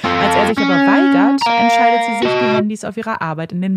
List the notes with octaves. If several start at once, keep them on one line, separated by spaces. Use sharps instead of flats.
F4 A4
C#4
F5 A#5
F#4 D#5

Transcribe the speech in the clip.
Als er sich aber weigert, entscheidet sie sich, die Handys auf ihrer Arbeit in den